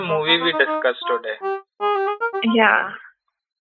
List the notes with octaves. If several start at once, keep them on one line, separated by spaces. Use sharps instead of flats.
G#3
A#3
C4
D#4
D#4
F4
G4
G#4
G4
G#4
A#4
G4
F4